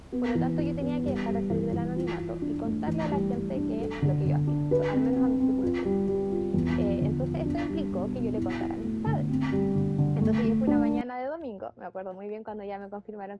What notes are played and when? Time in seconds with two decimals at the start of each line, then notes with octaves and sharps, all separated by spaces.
0.12 B3
0.35 E3
0.59 E4
0.81 B3
1.04 G3
1.27 G3
1.50 E3
1.73 E3
1.96 F4
2.18 F4
2.42 D4
2.64 A3
2.87 E3
3.11 G3
3.33 G3
3.56 D4
3.80 A4
4.02 D3
4.25 D3
4.47 D4
4.71 B4
4.93 C4
5.16 C4
5.40 C4
5.63 F4
5.85 G3
6.08 G3
6.32 F4
6.54 E2
6.77 F3
7.01 D3
7.23 F3
7.45 D4
7.69 G3
7.92 B2
8.15 B2
8.37 E4
8.61 E4
8.83 A3
9.06 D3
9.29 C4
9.52 G3
9.75 D3
9.98 D3
10.21 A3
10.44 A3
10.67 D4